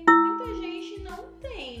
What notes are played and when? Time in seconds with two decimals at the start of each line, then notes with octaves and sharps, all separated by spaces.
0.07 E4 E6